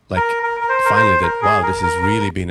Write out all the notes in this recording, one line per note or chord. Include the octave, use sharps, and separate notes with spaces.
A#4
A#4
A#4
C5
A#4
C5
A#4
G#4
A#4
A#4
A#4